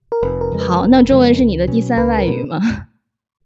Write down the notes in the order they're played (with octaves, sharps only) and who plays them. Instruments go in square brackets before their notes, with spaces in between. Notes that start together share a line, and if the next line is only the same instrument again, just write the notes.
[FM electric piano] A#4
[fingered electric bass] F1 [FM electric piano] B4
[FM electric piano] A#4
[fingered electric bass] F2 C#3 G#3
[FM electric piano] B4
[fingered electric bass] F1
F2 C#3 G#3
C#2
B2 F#3 C#4
[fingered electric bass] C#2 [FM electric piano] B4
[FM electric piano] A#4
[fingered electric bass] B2 F#3